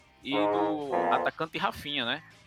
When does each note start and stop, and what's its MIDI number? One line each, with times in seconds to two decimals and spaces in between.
0.32 0.69 44
0.91 1.25 41
0.91 1.25 46
0.91 1.25 53
0.91 1.25 59
0.91 1.25 60